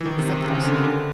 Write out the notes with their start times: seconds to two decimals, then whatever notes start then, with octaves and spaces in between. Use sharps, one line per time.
0.01 E3
0.05 D#3
0.19 C3
0.31 C3
0.44 C#3
0.55 C#3
0.64 D3
0.83 D3